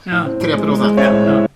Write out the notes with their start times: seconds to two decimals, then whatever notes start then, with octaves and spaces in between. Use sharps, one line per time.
0.11 A2
0.26 C4
0.40 A2
0.54 G#3
0.69 G#3
0.83 G#3
0.97 C4 C#5 E5
1.11 A2
1.26 E4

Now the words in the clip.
Ja. 3 ja. ja.